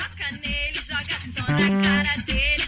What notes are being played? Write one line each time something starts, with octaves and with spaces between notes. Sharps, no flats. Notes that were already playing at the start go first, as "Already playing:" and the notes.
D3
G3
G3